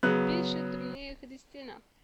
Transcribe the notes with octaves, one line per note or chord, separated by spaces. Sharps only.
C#3 F#3 B3 F#6